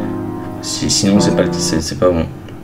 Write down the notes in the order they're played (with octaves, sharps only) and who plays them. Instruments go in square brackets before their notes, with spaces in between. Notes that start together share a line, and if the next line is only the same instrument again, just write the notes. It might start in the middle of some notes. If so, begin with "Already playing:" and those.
Already playing: [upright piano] G#2 F3 C4 D#4
F2 D3 F3 B3 D4